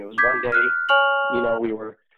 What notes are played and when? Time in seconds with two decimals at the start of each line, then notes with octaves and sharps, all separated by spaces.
0.18 D6 G6 G#6 B6
0.52 F6 F#6
0.89 C#5 G#5 C#6 F6 F7 F#7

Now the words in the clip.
It was one day, you know, we were